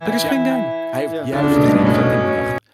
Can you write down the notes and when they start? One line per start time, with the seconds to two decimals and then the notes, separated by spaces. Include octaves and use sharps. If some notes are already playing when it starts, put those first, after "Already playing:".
Already playing: E3 E4
1.32 D3 D4
1.44 C#3
1.56 B2
1.67 G2
1.79 B2 C#4
1.86 A2
1.94 B2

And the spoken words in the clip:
Er is geen game. Hij heeft Ja. juist geen setting bedacht.